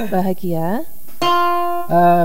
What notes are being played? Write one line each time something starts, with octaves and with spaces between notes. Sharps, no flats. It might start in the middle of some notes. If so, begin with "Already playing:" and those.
F4